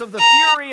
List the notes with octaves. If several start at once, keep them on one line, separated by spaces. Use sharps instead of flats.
A#5